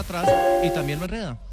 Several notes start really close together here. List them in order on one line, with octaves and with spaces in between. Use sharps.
G4 C#5 F4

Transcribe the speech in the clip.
atrás y también lo enreda.